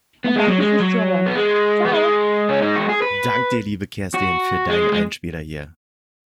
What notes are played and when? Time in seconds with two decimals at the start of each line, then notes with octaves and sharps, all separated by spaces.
0.24 B3
0.36 G#3
0.48 F#3
0.60 G#3
0.80 F#3
1.26 B3
1.35 G#3
1.85 B3
1.91 G#3
2.49 C#4
2.62 D#4
2.76 F#4
2.89 G#4
3.02 B4
4.14 F#4
4.69 G#3
4.93 G#3